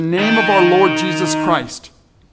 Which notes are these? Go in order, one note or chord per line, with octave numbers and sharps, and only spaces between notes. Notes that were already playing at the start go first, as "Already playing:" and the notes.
D#3 G5